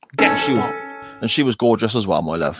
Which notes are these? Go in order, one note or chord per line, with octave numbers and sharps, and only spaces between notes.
C#4 A4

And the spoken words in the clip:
Get She was- spot. And she was gorgeous as well, my love.